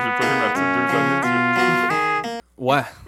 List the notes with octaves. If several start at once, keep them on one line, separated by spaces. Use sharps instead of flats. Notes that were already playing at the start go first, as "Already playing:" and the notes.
Already playing: B3
A#3 D#4 G#4
F#2 C#4
C#3 F3
B2 F4
F#3 B3 F#4
D#3 G#4
A#3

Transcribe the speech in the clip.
j'ai pas vu Mathieu deux années de suite. Ouais.